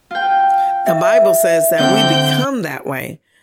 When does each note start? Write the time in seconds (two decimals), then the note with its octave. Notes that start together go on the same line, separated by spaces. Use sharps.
0.11 F4 G5
0.87 E5
1.78 D3 C4 D4 G5 G6